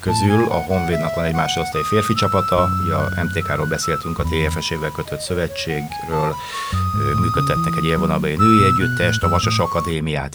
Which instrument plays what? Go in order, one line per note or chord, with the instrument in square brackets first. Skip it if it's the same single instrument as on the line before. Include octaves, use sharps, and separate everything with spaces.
[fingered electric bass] A2 [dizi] A5
[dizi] G#5
F#5
F#5
E5
F#5
D#6
E6
[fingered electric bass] F#2 [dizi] E6
[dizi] F#6
E6
F#6
E6
D#6
[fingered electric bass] F#2 [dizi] C#6
[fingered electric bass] E2 [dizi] B5
[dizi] D#5
C#5
C#5
F#5
G#5
A5
B5
C#6
[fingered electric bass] F#2 [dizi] D#6
[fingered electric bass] G#2
A2
C#3
E3
F#3
[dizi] E6
[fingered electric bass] B2
[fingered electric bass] B2 [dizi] F#6
[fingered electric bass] A2
[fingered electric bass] F#2 [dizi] E6
[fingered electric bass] A2 [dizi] D#6
[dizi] C#6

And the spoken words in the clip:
közül a Honvédnak van egy másodosztály férfi csapata, ugye a MTK-ról beszéltünk, a TFS-ével kötött szövetségről működtetnek egy élvonalban egy női együttest, a Vasas Akadémiát